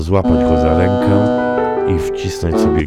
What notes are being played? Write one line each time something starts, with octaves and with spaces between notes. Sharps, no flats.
B2 B3
D#4
B4
B4
A4
G4
A2 F#4